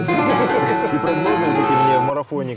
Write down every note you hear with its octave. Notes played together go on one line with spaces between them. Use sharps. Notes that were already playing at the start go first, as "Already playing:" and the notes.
Already playing: F#3
G#2 F4
D4
F#3 C#4
B3
A2 A3
F#3
A2
F#3
A2 F4
F#3
G#4
A2 A4
F#3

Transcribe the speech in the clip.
они в меня. И прогнозы вот эти мне в марафоне,